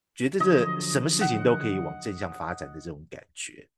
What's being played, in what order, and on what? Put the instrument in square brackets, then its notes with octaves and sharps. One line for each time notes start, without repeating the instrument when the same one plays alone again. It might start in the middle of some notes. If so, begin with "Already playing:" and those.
[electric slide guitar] D3 F3 F#3 [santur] D#5
[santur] F#5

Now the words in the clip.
觉得这什么事情都可以往正向发展的这种感觉。